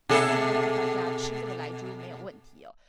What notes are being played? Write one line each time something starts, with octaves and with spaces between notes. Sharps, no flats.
B2 G#4 A4